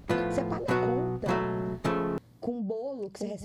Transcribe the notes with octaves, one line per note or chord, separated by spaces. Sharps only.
A2 F3 B3 F4
B2 F#3 B3 F#4
C#2 B2 F#3 A3
C#2 C#3 F3 A3